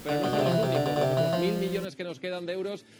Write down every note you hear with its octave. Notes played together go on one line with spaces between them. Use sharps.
D3
B2
D3
C3
F3
E3
C3
D3
D3
D3
C3
E3
F3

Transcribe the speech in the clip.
Pero no son los únicos. Los otros mil millones que nos quedan de euros